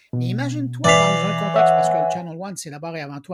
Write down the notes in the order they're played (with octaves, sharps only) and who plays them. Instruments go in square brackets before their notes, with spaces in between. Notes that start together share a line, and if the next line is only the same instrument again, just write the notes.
[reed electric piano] B2
[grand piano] E3 B6 [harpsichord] D5 F5
[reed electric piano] C#5 E5 F#5